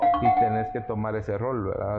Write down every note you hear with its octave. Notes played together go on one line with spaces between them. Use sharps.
F5
C#6
F#5
F#5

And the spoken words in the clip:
y tenés que tomar ese rol, ¿verdad?